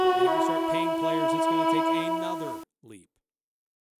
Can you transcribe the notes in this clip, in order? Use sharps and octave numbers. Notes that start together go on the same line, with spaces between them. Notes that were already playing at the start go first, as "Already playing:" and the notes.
Already playing: F#4
E4